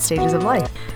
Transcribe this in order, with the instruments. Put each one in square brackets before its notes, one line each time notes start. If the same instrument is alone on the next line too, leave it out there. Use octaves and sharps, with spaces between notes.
[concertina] B3 [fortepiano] F#4
[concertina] G#3